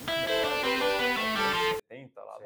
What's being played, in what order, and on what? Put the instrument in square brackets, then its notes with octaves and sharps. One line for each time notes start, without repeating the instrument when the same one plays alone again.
[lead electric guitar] E4
[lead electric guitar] E4 [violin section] A4 C5
[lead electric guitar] D4
[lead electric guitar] C4 [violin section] G4 B4
[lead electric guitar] D4
B3
A3
[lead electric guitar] G3 [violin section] A4
[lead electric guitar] F3